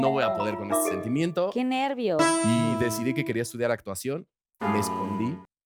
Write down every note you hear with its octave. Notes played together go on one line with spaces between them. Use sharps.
E5 F#5
F4 C#5 E5 E6
F4 A#5 B5
F4
D4 D#4 F4 A#4 E5 D6
G4 A4 D#5
E4
F#2 A2 G4 G#4 F5 B5